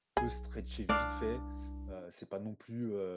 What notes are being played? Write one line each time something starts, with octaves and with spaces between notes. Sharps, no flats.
B1 G#4
C2 D4 D5 F5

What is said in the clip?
peut stretcher vite fait. Euh, c'est pas non plus